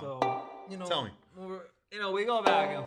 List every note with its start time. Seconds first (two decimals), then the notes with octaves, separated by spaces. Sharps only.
0.22 G4
2.46 G3